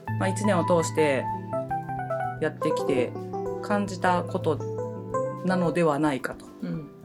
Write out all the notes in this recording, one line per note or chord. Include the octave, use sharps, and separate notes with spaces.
A2 A5
F#3
A2 B5
F#3
A2 B5
F#3 A5
A2
F#3
C3 E5
E3 G5
C3 G5
F#5
E3 E5
B2 F#5
F#3
B2 C5
B4
F#3 G4
F#4
A2 E4
F#3 F#4
A2 G4
B4
F#3
A2 B4
F#3
A2 C5
F#3
A2
F#3 A4
A2 B4
F#3
C3 C5
F#3
C3 E5